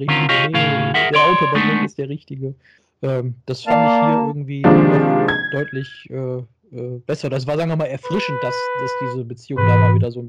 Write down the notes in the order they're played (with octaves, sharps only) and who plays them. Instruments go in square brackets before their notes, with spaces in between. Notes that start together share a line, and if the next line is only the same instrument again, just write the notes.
[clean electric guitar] D3 D#3 C4 C#4 F4 A#4
F4 G4 G#4 C#5 D#5 F5
A2 C#3 G#4 F5
G#4 A#4 E5 F#5
C#5 D5 C6
G#3 A3 B3 D4 D#4
[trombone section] A#3 [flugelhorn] D5 [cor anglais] F5 [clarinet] A5
[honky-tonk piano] C3 D#3 F3 G#3 A#3 D4
G#6
[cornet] B4
[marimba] G#2 E3 [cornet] B4